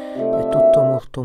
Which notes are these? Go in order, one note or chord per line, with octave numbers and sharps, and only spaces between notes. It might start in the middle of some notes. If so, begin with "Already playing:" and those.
Already playing: C4 D#4 D5
C3 F3 A3
E5
F#3 A#3 D4 E5